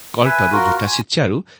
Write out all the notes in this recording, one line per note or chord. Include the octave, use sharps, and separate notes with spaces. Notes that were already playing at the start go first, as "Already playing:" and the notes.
B4 E5 G#5
F4 F#4 A#4
G#5